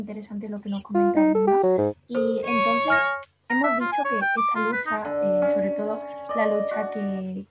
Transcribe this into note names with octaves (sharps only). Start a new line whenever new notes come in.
F4
D#4
A4
G4
F#3
G#2
A4 A#4 C5
C#5 D#7
G#5 F6 A#6
A#5
E5
F4
G#5
C#5
G5
D6
F4
B4
D#4
D3
C#4
D5 D#5
F#4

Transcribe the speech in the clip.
interesante lo que nos comenta Brenda. Y entonces, hemos dicho que esta lucha, eh, sobre todo la lucha que,